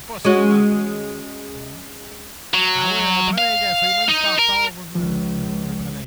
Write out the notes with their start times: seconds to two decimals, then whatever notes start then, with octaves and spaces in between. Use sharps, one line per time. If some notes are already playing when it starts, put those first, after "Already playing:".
0.25 G#3 C#4 F#4
2.54 F#3
3.38 F5
4.09 D#4
4.39 A#4
4.95 C#2 F3